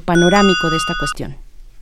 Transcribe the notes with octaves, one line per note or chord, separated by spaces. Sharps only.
F#6
D#6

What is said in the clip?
panorámico de esta cuestión.